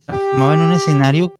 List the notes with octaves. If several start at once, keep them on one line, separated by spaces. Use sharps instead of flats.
G4